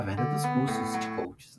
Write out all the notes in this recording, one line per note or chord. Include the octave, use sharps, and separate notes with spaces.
D3
B3
A2
F#3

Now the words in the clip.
venda dos cursos de coaches,